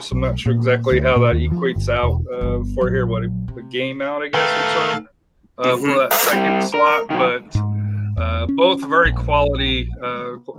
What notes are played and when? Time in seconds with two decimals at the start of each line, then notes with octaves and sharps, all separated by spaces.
0.12 B1
0.46 A#2
0.91 D2
1.16 A#2
1.32 D#2
1.51 F3
1.76 G1
2.03 E1
2.41 G1 E3
2.81 A#1 F#3
3.48 C3
4.34 D#3 A3 A4 B4 F5 G5 A#5
6.33 G3 C4
6.74 A#4
7.10 D#3 F#3
7.55 G#2
8.17 E2
8.49 C#4
9.05 A#1